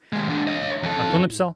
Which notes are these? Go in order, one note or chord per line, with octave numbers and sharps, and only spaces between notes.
D#2 G#3
E3 D4
C#5 D#5
F2 A4